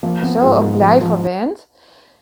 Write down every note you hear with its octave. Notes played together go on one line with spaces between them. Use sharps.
F3 A#3
F3 B3
G#2 F4 G#4
G#2
F3
F3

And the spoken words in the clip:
zo ook blij voor bent.